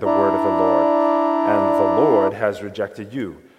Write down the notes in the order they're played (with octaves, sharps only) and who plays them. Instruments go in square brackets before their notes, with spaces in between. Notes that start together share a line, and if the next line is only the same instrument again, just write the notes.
[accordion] D4 E4 D5 A#5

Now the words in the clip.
the word of the Lord, and the Lord has rejected you